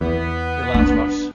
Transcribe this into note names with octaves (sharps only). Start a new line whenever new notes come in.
E2 B3
D4